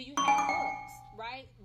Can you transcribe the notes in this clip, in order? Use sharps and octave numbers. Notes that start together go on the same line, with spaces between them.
C#6
G#5
D6
G5